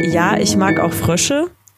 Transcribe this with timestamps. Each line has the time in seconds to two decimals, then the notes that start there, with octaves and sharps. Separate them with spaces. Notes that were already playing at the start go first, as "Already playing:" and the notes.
Already playing: E3 A6 C#7
0.11 G#2
0.30 G#3
0.49 G#2
0.67 E3 A6 C#7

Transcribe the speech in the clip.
ja, ich mag auch Frösche.